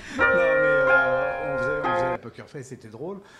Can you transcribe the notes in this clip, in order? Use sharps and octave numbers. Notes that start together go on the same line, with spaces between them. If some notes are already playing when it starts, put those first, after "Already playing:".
C4 A#4 D5
C5 F5 G5 G#5
F3 G#4 G5 G#5